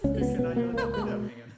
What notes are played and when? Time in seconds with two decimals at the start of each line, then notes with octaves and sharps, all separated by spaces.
0.04 C#2 C#4
0.21 B3
0.39 B2 B3
0.56 A#3
0.73 C#2 A#3
0.96 G#3
1.08 B2